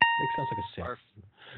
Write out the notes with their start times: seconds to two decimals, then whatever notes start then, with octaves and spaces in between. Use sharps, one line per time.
0.02 A#5